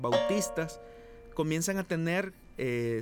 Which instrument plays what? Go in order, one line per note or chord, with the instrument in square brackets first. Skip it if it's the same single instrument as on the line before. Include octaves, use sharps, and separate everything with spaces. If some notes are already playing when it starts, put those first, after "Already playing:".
[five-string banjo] A#3 C#5 D5